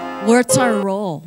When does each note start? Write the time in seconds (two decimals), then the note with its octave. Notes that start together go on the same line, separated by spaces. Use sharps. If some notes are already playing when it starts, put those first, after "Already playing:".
Already playing: G#2 F3 C4 F4
0.48 G3 C#4 G#4 C5